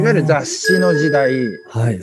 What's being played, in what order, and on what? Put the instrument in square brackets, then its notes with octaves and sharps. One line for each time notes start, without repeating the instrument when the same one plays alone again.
[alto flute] A4 [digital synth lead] G#6